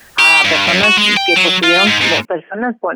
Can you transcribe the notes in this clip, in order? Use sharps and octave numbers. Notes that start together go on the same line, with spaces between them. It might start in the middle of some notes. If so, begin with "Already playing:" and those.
G4
G2
F#2
F#4
G#3
G5
F#3
F4
G#2
G#2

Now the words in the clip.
a personas que pues tuvieron personas